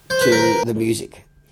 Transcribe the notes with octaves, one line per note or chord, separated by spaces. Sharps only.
C5
B4
A#4